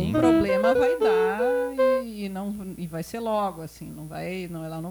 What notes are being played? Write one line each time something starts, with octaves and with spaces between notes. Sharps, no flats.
D#4
E4
C5
C5
B4
A4
B4
C5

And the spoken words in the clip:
Algum né? problema né? vai dar e, e, não e vai ser logo assim, não vai, não, ela não